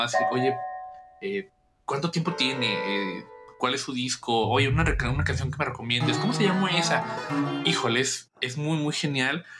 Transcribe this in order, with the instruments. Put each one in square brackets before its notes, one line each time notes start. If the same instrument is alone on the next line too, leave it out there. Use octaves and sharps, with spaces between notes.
[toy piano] D5 E5 F#5 C6
[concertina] D4 A#4 C5 [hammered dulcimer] A4 C#5
[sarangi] B4
[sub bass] A2
A#2
C#2
G1
C#3
F2
D3
[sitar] D3
F#4
D#3
B3
E3
A3
B2
B4
C#3
F4
G4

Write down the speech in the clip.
A decir, oye, eh, ¿cuánto tiempo tiene? Eh, ¿Cuál es su disco? Oye, una, una canción que me recomiendes. ¿Cómo se llama esa? Híjoles, es muy, muy genial